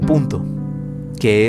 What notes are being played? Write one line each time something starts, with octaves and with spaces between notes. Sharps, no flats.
D3 G3 B3 C4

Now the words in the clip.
punto, que